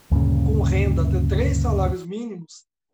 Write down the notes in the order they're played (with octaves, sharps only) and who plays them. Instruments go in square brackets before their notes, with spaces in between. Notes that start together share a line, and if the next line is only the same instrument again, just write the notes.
[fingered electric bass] D2 G2 A#2 C#3